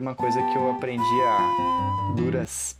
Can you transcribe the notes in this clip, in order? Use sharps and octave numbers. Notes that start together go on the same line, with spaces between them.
B3 A5
G4
B3
B3
F4 B5
F4
F4
C4
G2
G2
E3